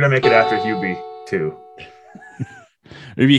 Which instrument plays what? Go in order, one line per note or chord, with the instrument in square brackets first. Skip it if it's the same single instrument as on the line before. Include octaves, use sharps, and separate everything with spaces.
[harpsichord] F#4 A4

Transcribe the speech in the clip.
gonna make it after Hubie too. Maybe